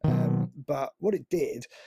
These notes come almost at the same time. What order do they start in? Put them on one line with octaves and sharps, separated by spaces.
D#3 B2 F#3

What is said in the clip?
Um, but what it did